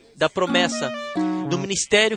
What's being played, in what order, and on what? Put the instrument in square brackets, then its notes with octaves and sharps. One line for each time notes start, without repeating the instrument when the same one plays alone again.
[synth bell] A#3 F6 [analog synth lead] C#4
[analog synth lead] D#5
D5
[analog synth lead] F#3 [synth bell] D#4 F5
[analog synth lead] C#3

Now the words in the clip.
da promessa, do ministério